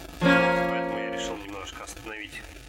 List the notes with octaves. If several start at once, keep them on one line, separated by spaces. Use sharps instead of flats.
F3 A#3 C#4